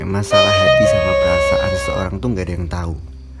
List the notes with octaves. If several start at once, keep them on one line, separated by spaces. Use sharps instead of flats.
D#5
C#5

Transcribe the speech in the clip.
Masalah hati sama perasaan seseorang tuh nggak ada yang tahu.